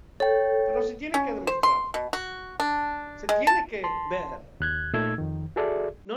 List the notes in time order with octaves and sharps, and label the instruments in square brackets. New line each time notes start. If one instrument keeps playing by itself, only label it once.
[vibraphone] A4 [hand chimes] C#5 G5
[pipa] C#4
C5
C6
B2
F#4
D4
G#3
A5
[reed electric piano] A5 C6
D#2 F#6 G#6
A#2 A3 D#4 E6 G#6
F2 D#3
F#4 G#4 A4 D5 E5